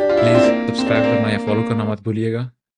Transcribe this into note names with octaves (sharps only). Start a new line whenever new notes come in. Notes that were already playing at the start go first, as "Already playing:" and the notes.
Already playing: D4 G4
F4
E4
D4
C4
A#3
C4
D4
C4
A#3
A#3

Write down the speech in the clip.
پلیز سبسکرائب کرنا یا فالو کرنا مت بھولیے گا۔